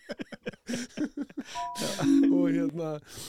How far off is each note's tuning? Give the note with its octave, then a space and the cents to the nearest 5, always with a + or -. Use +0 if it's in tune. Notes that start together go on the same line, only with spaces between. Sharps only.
F5 +0 B5 -15
C#4 +0 E4 -20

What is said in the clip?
Og hérna